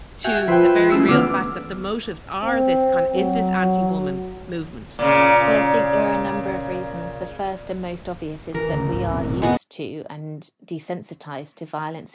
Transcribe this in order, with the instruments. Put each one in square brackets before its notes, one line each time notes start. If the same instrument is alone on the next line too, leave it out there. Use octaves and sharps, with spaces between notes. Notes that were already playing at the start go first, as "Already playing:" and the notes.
[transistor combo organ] F#4 G5 G#5 [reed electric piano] E5
[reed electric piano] F3 G5 [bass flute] F4 [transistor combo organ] B4 E5 C6
[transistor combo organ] G#3 A3 E4 [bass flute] C#4 [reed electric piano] E6
[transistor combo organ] D3 E3 A3 [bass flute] B3 [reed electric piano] D6 F6
[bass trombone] C4
F#3
[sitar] A#2 C#3
[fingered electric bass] E3 [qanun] A#4
[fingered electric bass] D2 C#3
C2 G#2
E1 A2 C4
[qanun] G#3 B3 F#4